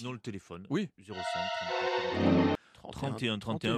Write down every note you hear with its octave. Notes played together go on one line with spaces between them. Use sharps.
E5 F5 A#5 F#6
F#4 B4 C5 F#5 A5 A#5
F#2 E3 A3 C4 D4 D#5